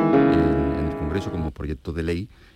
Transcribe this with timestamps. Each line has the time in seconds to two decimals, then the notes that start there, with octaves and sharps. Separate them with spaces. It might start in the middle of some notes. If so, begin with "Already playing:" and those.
Already playing: D#3 E3 G#3 B3 E4
0.13 C#3